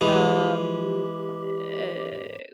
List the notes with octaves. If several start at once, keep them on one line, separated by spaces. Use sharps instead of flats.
E3 G#3 G4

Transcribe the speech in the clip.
آم، آه